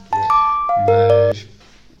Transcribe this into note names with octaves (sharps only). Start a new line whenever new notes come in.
A5
D6
F5
A#4
D5